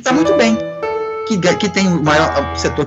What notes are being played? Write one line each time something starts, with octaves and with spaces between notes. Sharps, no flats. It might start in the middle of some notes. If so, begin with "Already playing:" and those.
E3
D5
A4
G#4
E2